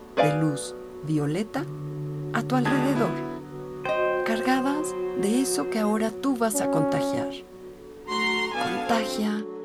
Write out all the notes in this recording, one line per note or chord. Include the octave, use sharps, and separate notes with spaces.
G#4 B4 D5 F5 G#5
D#2 G#3 D4 A5 D#6 G#6
B3 E4
C5 D#5 G5
C#4
A3 F#4 A#5 C6
B3 D4 F5 G#5 A5
C4